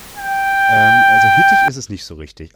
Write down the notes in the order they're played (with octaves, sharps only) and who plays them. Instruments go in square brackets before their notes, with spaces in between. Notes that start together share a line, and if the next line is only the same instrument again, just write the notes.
[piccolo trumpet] G5